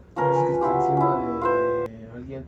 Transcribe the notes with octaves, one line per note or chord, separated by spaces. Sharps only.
F3 C#4 A#4 B4
G#5 B5
F#3 E4 F4 G4
C#4 E4
F4 B4 C5